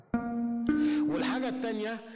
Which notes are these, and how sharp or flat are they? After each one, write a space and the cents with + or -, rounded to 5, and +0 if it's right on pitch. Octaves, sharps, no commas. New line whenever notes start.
A#3 +15
D4 +40
C4 -25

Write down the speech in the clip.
والحاجة التانية